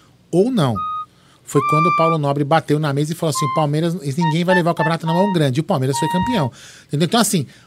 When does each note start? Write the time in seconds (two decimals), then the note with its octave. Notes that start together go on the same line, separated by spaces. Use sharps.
0.76 D#6
1.55 C6
1.61 D6
3.35 C6
4.21 A#5
4.49 A5
4.78 A5
5.06 A#5
5.93 A#5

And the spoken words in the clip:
ou não. Foi quando o Paulo Nobre bateu na mesa e falou assim: o Palmeiras, ninguém vai levar o campeonato na mão grande. E o Palmeiras foi campeão. Entendeu? Então, assim,